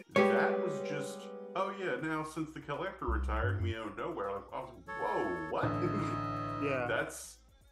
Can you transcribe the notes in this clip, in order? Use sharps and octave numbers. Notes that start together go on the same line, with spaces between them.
G3 G#3 B3 G4 B4 C#5
C2
G2
F#2
A4 C#5
A1 D3 D#5 E5